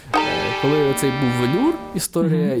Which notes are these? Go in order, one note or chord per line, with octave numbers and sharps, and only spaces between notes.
G3 D#4 G4 A4 G5 G#5 A#5
D#2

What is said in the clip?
Е, коли оцей був велюр, історія mm-hmm.